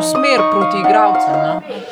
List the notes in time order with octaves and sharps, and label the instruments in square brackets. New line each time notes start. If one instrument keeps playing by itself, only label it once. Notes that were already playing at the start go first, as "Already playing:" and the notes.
Already playing: [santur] D#4
D#6
D#4 C#6
F5
D#4 F#5
F5
D#4 F5